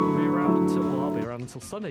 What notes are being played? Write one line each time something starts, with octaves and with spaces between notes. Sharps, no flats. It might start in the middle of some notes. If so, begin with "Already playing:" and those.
Already playing: D3 F#3 A3 E4 B5 C#6
D3
F#3 A3 E4